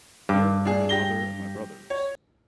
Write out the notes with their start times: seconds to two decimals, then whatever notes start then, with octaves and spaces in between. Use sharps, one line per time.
0.29 G2 D6
0.65 D4 G#4
0.89 G4 A#6 G7
1.90 C#5